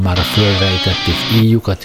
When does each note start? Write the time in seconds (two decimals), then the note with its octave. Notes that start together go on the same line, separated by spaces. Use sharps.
0.16 B1
0.35 G#3 A3
0.59 D5 G5
0.71 C#4
0.91 B2 G4
1.10 C3 F#3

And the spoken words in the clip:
már a földre ejtették íjukat